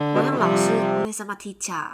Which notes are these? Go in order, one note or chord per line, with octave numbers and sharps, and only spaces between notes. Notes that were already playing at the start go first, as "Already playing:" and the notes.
Already playing: D3
B2
C3
B2
C3 F3 G3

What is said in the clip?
王阳老师《Ole Sama Teacher》